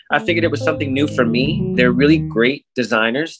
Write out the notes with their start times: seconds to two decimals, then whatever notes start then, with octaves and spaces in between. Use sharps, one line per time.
0.11 A3
0.28 A2
0.44 A2
0.61 C4
0.77 G#2
0.93 G#2
1.10 D#3
1.27 A3
1.44 C2
1.60 F#3
1.77 D#2
1.93 D#2
2.10 D#3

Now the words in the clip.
I figured it was something new for me. They're really great designers.